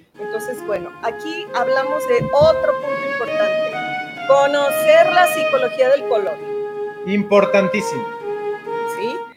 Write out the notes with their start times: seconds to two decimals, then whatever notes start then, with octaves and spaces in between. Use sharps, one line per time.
0.17 G#4
0.62 F4
1.06 G#4
1.52 C5
2.41 C5
2.86 C#5
3.31 D#5
3.77 F#5
4.21 F5
4.66 D#5
6.01 G#4
6.46 G#4
7.35 C5
7.80 A#4
8.25 G#4
8.69 A#4